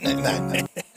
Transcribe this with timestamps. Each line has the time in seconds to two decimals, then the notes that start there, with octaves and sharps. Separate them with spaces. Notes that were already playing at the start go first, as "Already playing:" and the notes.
0.05 C#2 C#4
0.31 C#3 F#3